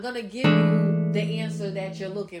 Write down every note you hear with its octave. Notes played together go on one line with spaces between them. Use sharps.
E3 G#3 A3 D4